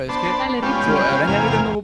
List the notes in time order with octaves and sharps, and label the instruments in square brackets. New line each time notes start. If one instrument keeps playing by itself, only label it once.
[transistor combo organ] B3 D4 C5 A5
G#3 B3 C#4 F4 G4
E2 C3 A#3 F5 G#5